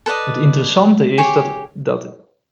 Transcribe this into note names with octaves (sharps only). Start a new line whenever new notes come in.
A4 B4 D5 D#5
G4 G#4 C#5 D6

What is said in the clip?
het interessante is dat, dat,